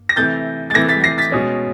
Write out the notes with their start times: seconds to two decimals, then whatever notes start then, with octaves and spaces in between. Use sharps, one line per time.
0.09 A#6
0.16 C3 E3 A3 G6 A6
0.70 A6
0.74 C3 E3 A3 G#6 A#6
0.89 A6 B6
1.04 A#6 C7
1.18 A6 B6
1.32 B2 G#3 C#4